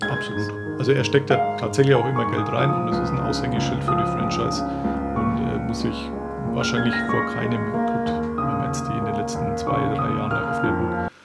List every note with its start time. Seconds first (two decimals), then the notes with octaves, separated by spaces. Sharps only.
0.02 G#3 G#6
0.35 G#2
0.66 D#3
0.98 G#2
1.31 G#3 F5
1.63 G#2
1.95 D#3 G#5
2.16 C#6
2.27 G#2
2.37 D#6
2.59 F3 D#6
2.92 C#2
3.24 C#3
3.56 C#2
3.88 F3 D#6
4.20 C#2
4.52 C#3
4.84 C#2
5.16 A#2 C#6
5.48 A#2
5.80 G#3
6.13 G#3
6.45 A#2
6.61 F6
6.77 A#2 G#6
6.93 A#6
7.09 G#3 C#6
7.42 G#3
7.74 A#3
8.06 D#2
8.38 C#3 D#6
8.70 D#2
9.02 A#3
9.35 D#2
9.67 C#3 C#6
9.99 D#2 D#6
10.31 A#3 F6
10.63 F2